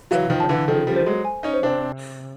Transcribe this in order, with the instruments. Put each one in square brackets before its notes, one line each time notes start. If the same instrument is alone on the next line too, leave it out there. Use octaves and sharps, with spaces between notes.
[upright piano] E3 F#3 [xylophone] F5
[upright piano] D#3 F3
[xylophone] A5
[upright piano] D3 E3
[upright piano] D#3 F3 [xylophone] A4
[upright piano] F3 G3
[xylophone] C5
[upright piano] F#3 G#3
[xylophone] G#5
[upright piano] C#4 D#4
[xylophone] C5
[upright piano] C4 D4